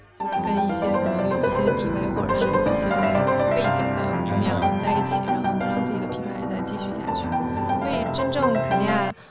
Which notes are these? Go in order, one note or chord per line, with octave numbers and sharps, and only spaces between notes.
G3 A5
G5
F2
A5
G3 G5
E3 F5
D5
G1
C5
F2 E5
C3 D5
C5
E1
B4
C3 C5
D2 B4
E3
E1
A1
C5
G3
B4
D3 C5
A1 D5
G3
F5
G2 E5
C3 D5
C5
C3
D5
C2 E5
C3 F5
C2
G3
F2
G1
F2
G3 G5
C3
A5
C3
G3 G5
B1 G5
B1 G5
B2 F5
B2
B1
B2
G3
C2
C2
G3
C2
F1 A5
E2
G5
B2
G3 A5
G5
F1
F5
F1 E5
C3 E5
C5
C3
E2 C5
C3 E5
G3 G5
F5